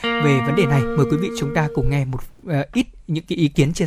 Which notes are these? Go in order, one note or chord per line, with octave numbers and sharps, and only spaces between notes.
A#3 A#4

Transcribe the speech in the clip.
về vấn đề này. Mời quý vị chúng ta cùng nghe một uh, ít những cái ý kiến chia